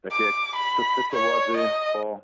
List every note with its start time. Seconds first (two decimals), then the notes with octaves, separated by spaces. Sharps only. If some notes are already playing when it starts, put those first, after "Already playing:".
0.11 D6
0.56 B5
1.13 C#5
1.57 D#5